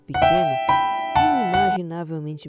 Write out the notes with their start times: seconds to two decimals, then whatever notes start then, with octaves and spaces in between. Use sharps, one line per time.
0.14 F#5
0.22 E5 G5
0.68 G5 B5
1.15 F#5 A5
1.54 F#5